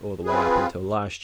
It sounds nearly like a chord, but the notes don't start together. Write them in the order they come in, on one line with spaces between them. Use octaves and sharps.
G#4 B4 C4 F4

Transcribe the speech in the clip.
all the way up until last